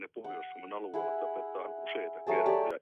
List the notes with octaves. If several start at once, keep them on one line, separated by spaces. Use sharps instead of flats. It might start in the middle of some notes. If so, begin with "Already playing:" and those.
F#5
E4 G#4 F#5
F#3 A3 G#4 A5
G4 D5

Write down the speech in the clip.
ja Pohjois-Suomen alueella tapetaan useita kertoja